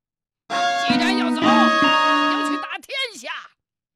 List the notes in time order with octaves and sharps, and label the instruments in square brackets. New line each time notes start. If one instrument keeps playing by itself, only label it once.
[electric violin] C#5 F5
[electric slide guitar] B3 [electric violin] D#4
[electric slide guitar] A#3 D#4 E4 [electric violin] C#5 D#5
[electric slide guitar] D4 A#5